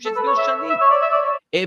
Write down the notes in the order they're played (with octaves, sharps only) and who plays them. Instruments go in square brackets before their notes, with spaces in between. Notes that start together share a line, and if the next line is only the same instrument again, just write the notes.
[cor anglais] A4
B4
C#5
E5
E5
C#5
D5
E5
D5
C#5